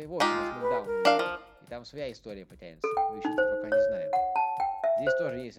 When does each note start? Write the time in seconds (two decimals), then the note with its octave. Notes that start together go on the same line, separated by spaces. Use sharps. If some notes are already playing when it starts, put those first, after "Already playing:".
0.20 G#3 D#4 F4 G4
0.61 B4
0.86 A#4
1.05 D4 F5
1.19 F3
2.84 A4
2.97 G5
3.25 D#4
3.38 C5
3.72 C#5
4.13 F#5
4.36 A5
4.60 G5
4.84 E5
5.07 C5